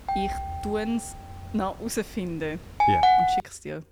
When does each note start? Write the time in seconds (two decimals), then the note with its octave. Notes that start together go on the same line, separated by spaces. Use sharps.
0.09 G5
2.80 G#5
3.03 F#5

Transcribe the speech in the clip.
Ich tue es noch herausfinden Ja. und schicke es dir.